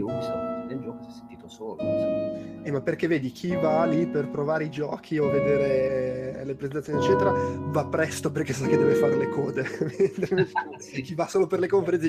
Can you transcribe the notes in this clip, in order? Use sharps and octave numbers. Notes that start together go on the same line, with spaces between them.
B1 A#2 A#3 E5
A#1 G#2 E3 G#3 C#4 D#5
B1 B2 G#3 C#5
D#2 D#3 G#3 C#5
G#1 F#2 C#3 G#3 D#4 B4
G#2 D#3 F#3 A#3 E4 A#4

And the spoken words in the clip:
Ubisoft del gioco, si è sentito solo, insomma. Eh, ma perché vedi, chi va lì per provare i giochi o vedere le presentazioni, eccetera, va presto perché sa che deve fare le code. Sì. chi va solo per le conferenze